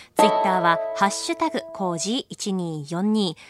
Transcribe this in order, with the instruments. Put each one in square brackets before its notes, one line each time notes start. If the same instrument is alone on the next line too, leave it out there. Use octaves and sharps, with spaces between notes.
[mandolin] E4 [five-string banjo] A4 C#5 D#5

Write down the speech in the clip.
ツイッターは、ハッシュタグ cozy1242。